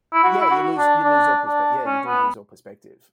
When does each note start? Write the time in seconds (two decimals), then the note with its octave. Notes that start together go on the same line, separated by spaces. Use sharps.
0.13 E4
0.23 F#4
0.41 E4
0.51 F#4
0.78 D4
1.05 D4
1.46 D4
1.86 C#4
2.06 B3